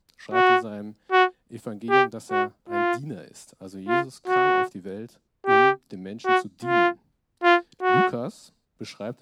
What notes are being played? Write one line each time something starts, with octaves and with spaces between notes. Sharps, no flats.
F#4
F#4
G4
F#4
F4
F4
F#4
G4
F#4
F4
F4
F#4